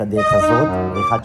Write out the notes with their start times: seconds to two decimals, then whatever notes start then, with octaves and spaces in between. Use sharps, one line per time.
0.17 D#5
0.42 D#4
0.63 F#2
0.94 D6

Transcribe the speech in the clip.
לדרך הזאת, ואחד